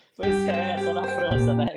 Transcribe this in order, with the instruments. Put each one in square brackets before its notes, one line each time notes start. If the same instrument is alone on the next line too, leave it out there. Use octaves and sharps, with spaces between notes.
[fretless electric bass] G2 [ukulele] G4
[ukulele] C5 G5
G4
C5 G5
[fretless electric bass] A#2 [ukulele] G4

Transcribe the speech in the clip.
Pois é, só na França, né?